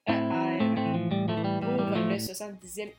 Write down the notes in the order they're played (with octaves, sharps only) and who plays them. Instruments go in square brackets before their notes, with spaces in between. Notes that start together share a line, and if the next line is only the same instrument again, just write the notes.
[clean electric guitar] A2 C4 E4
E3
A2 A3 C4
A3 C4
E3
F3
A2 G3
F3 A3
E3
G3
A2 G3
G3
A2
F3 A3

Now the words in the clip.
ER. Pour le 70e